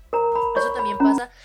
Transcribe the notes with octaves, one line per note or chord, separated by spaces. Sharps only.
A#4 A#5
B5
C#5 C#6
B5
C#4 A#5